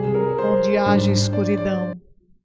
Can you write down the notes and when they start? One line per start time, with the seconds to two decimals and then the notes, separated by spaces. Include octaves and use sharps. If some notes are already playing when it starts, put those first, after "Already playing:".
Already playing: C2 C3 G3 G#4
0.14 A#4
0.38 C5
0.86 G#2 G3 D4
1.33 D5
1.57 D5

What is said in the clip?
onde haja escuridão.